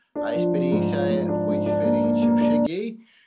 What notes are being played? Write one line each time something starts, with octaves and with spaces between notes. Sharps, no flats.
D4
F3
F3
G#2
F3
G#2
D4
G#2
D4
A#3
A#3
A#3
D4